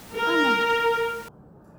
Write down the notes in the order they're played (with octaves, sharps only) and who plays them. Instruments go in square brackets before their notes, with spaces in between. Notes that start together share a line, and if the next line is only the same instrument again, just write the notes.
[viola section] A#4